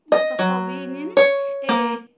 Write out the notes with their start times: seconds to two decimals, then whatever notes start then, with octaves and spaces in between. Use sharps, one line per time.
0.12 D#5
0.39 F#3
1.17 C#5
1.69 A#3